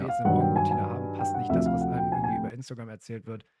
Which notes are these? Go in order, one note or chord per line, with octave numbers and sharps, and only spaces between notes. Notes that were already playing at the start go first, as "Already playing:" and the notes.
F5
G2 D#3 F#3 F#5
G5
G#5
G#5
G5
F#5
D2 C3 F3 E5
F5
F#5
G5
G#5
G#5
G5